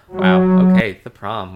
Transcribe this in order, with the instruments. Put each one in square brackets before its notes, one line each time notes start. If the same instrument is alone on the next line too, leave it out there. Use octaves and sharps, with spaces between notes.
[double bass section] F#3